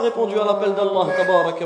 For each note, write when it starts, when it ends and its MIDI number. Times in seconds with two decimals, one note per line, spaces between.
0.16 1.23 55
1.06 1.43 73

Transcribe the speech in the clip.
répondu à l'appel d'Allah tabaraka